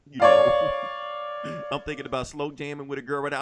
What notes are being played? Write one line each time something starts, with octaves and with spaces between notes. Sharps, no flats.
C#5 D5 F5